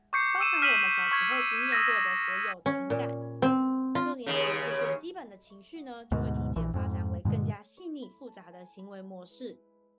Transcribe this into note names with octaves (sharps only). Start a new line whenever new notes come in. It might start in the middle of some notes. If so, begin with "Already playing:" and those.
C#6 D6 G6 C7 C#7
E6 D#7 E7
F6 B6 D#7 E7 F#7
C#6 G#6
E6
D#6 E6 A#6
C#4
A#2
C4
F4
D#2 C#3
D2 G#2 B2
A#1 E3
F2 G#2
G2 A#2 D3 G#3